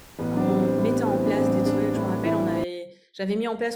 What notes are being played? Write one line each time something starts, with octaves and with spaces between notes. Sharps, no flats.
A1 B3
D4
C4
G3
C4
A2
B3
E3 C4
D4
A1 C4
G3 D4
A2 D4
E3 E4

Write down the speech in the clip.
En mettant en place des trucs, je me rappelle, on avait, j'avais mis en place